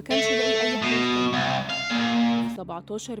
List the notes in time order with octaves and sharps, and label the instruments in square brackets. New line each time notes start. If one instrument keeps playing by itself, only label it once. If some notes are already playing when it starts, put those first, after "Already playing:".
[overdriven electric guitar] A3
B2
C2
F5
A#2